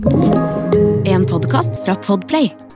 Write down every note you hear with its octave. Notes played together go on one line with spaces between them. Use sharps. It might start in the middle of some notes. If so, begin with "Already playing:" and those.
E3
E3
F3
E3
C3
C3
B2
A2